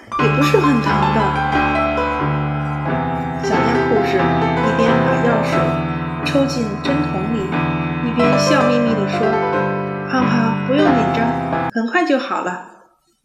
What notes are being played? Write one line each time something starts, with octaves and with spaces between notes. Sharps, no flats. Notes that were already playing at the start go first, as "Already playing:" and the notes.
D6
D2 D3 C6
D6
C6
D2 D3 B5
A5
B5
G5
D2 D3 G5
E5
B4
D2 D3
E2 C3 E3
G4
E2 C3 E3 A4
G4
F4
E2 C3 E3 G4
A4
B4
C5
C5
E2 C3 E3 B4
C5
C5
D5
E2 D3 E5
E2 D3
E2 D3
E2 D3
G2 D3 E5
D5
C5
D5
G2 D3
F4
G4
A4
B4
G2 D3 C5
G2 D3
G4
E2 C3 E3 F4
C3 E3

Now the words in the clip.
也不是很疼的。小鸭护士一边把药水抽进针筒里，一边笑眯眯地说：“胖胖，不用紧张，很快就好了。”